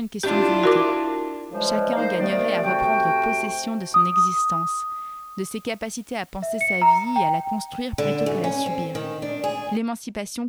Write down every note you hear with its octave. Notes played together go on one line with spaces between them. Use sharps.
D4 E4 F4 G4
F#4 A#4 D6
C#3 E3 F3 G3 G#3
A#3 D#4 C5
D#2 C3 D#3 A3 B3 D5
C3 A3 F#4 G5
D#6
E5
C#7
A#5
G5
D3
F#2
C#4
C4
D#3
D4
G#4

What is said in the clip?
une question de volonté. Chacun gagnerait à reprendre possession de son existence, de ses capacités à penser sa vie et à la construire plutôt que la subir. L'émancipation